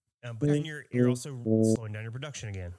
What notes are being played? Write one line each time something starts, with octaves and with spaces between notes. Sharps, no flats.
D3
B2
A2